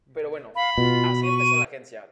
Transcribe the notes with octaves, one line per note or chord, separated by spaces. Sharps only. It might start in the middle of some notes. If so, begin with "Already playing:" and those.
F5 B5
B2 F4
C#6 D#7
D#7